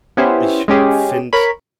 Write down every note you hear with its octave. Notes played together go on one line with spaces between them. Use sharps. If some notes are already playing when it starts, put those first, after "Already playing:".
B3 C#4 E4 G4 C5
G#3 C#4 G4 G#4
A#4 C#5 B5